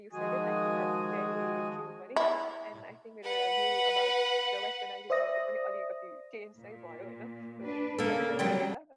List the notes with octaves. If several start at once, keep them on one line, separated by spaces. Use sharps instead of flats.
D#3 F3 G#3 F#4 G#4 G#5
E4
B4 F#5
C5 D5 E5 D#6 A#6
A#2
D4 B4
C#3 A#3 A4
F#3 G3 C4